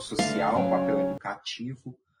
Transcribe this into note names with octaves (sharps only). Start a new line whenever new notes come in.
D3 A3 F5
C#3 F#3 C#4 G5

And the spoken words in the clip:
social, papel educativo,